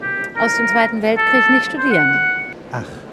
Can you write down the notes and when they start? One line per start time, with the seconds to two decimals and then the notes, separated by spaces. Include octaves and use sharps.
0.02 G4
0.36 A#4
1.17 A4
1.78 C5
1.91 F#5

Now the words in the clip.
aus dem Zweiten Weltkrieg nicht studieren. Ach,